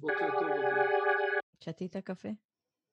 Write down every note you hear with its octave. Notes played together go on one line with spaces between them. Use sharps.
G4 G#4 D5 F#5 G#5